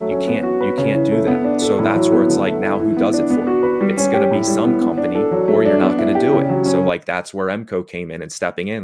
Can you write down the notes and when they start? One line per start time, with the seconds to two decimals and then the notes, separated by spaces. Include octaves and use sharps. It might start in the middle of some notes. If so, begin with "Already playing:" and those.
Already playing: F#3 A3
0.11 C#4
0.27 B3
0.43 F#4
0.61 B4
0.78 C#3
0.94 E3
1.11 A3
1.27 B3
1.44 D4
1.62 A4
1.79 A2
1.95 F#3
2.12 B3
2.29 D3
2.46 A3
2.63 E4
2.80 E3
2.97 B3
3.14 D4
3.30 B3
3.47 F#4
3.63 B4
3.81 G3
3.97 C#4
4.14 G4
4.31 A2
4.48 G3
4.64 B3
4.82 B3
4.98 D4
5.15 A4
5.31 F#3
5.48 A3
5.65 D4
5.82 B3
5.99 E4
6.15 G4
6.33 C#3
6.49 F#3
6.66 C#4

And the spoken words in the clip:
You can't, you can't do that. So that's where it's like, now who does it for you? It's going to be some company or you're not going to do it. So like, that's where MCO came in and stepping in.